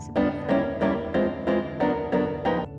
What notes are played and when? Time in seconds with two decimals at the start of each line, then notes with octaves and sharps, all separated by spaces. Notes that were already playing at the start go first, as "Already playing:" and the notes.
0.16 G3 B3 D4 F4
0.49 D#3 G3 A#3 C#4 E4
0.81 D#3 G3 A#3 C#4 E4
1.14 E3 G#3 C4 F4
1.47 E3 G#3 C4 F4
1.80 F#3 B3 D4 F4 A#4
2.12 F#3 B3 D4 F4 A#4
2.45 F3 A#3 D#4 G4 B4